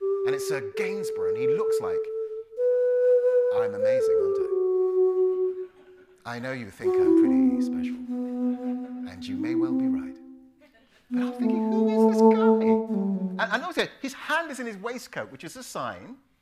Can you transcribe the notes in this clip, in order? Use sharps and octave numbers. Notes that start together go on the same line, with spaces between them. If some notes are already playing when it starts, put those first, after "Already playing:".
Already playing: G4
A4
B4
C5
A4
G4
F#4
F#4
E4
C4
B3
B3
C4
D#4
E4
C4
B3
A3
A3
G3
F#3